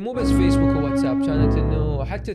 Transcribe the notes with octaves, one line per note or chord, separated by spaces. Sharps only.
B1 A2 C#4
B1 A2